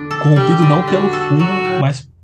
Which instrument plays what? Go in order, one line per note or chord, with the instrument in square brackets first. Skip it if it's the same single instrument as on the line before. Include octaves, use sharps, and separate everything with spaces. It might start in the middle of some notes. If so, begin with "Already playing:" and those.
Already playing: [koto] D3 D4
A4
[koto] G3 [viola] G4
[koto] D3
[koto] D4 [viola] F#4
[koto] A4
[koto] F#3 [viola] F#4
[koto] A2